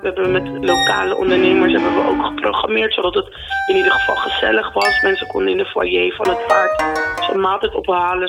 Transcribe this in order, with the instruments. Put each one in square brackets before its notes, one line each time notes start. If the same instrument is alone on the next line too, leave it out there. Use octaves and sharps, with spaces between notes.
[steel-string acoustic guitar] C#3 B4
[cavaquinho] G4 [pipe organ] A#6
[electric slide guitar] C4 E4 C#5 D5
D4 D#5 G#5 A5
[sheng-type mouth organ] G5
[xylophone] F#5 A6
[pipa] A#3
D#5
D#3
F#4
F3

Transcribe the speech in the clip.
We hebben met lokale ondernemers hebben we ook geprogrammeerd, zodat het in ieder geval gezellig was. Mensen konden in de foyer van het paard zijn maaltijd ophalen.